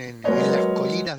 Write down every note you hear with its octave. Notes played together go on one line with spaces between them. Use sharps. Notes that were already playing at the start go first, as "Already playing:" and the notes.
F#3 G#3 A#4 B4 C#5 D#5